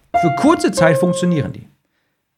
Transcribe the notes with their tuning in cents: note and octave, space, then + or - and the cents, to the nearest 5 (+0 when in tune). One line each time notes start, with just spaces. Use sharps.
F5 -10
C5 +35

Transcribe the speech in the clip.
Für kurze Zeit funktionieren die.